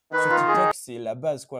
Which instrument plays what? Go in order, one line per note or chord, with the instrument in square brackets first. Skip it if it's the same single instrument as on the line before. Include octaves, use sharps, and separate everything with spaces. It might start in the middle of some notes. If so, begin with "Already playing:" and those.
[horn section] D#3 [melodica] B4
[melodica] F4
G#4